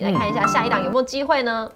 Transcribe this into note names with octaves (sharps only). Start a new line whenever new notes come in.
E2 C6
D3
G3 E6
E2
B3 E6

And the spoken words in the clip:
来看一下下一档有没有机会呢？